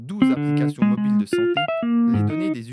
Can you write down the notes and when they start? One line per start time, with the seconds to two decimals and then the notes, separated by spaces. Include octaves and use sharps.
0.22 C4
0.37 D3
0.82 G#3
0.97 G#3
1.33 F4
1.57 F5
1.68 E5
1.83 A#3
2.14 G#2
2.30 D#4